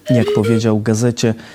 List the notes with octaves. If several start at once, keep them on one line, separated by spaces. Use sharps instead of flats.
D#5
F#4
G#4
A#4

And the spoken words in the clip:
Jak powiedział gazecie